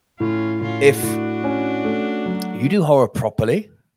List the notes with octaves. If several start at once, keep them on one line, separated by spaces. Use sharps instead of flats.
A2 C#4 F4
A2 C#4 F4
A2 D4 F#4
C#4
A3
F#3